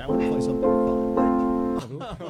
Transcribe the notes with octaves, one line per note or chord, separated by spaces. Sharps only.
A3 C4 F4 A4 C5
A3 C4 F4 A4 C5
A3 C4 F4 A4 C5